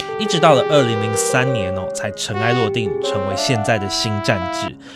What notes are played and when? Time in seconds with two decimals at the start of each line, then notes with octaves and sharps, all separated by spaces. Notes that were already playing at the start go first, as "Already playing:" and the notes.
Already playing: G4
0.09 A4
0.26 G#4
0.49 G#4
0.73 A#4
0.96 B4
1.13 A#4
1.30 C5
1.47 C#5
2.34 F#4 G4
2.52 G4
2.69 G4
2.86 G#4
3.04 C4 C#5
3.31 F5
3.38 D4 E5
3.55 F#5
3.73 E4
4.42 F5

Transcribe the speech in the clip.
一直到了二零零三年哦，才尘埃落定，成为现在的新站址。